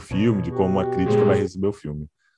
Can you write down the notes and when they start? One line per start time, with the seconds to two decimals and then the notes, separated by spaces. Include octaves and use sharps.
0.11 B2 C#5
0.51 F#4 G4
1.06 A#2 G#3 B3 G#4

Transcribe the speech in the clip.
filme, de como a crítica vai receber o filme.